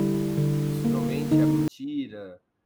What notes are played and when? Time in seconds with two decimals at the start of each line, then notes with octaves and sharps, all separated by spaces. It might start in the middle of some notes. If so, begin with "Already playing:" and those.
Already playing: D3 G3 E4
0.37 D3
0.85 A#3
1.31 D3 D#4